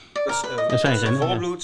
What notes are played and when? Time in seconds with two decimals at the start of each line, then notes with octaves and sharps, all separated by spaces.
0.15 D5
0.29 A#4
0.44 B4
0.58 D#5
0.70 D#5
0.86 B4
1.06 C#5
1.22 A4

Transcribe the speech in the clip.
Dat is, dat zijn rennen.